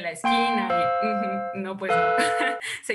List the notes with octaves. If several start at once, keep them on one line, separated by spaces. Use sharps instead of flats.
A#3 G5 C6 D7
C5 F5 E6
A4 B4 F5 E6 F#6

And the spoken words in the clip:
la esquina y no, pues no. Se